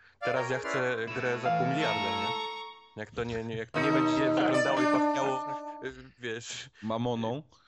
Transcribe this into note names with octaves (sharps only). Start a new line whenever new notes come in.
D5 F5
A#4 C#5 G5 A#5
G#4 A#4
C#4 E4 B4 D5 C6 F6
A3 E4
E3 F5
A4 A#5 C#6
D#2 D#4
D5
D4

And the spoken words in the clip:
teraz ja chcę grę za pół miliarda, nie? Jak to nie, nie, jak to nie będzie wyglądało i pachniało, Tak, y, wiesz, Mamoną.